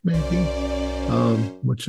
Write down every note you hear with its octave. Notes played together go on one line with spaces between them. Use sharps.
B1 F#2 C#4 C5 D5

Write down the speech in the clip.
maybe, um, which